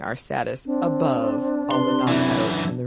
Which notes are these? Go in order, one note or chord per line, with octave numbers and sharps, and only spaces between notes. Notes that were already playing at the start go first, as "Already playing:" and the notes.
C4 D4
C3 B4 C6
F#2 E3 E4